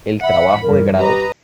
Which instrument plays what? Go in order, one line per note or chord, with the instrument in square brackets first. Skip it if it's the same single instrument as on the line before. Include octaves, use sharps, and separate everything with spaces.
[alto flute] E5 [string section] F#5 B5
[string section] E2 G2 [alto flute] A#4
[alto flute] G4 [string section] B4 D#5 A#5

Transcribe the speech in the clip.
el trabajo de grado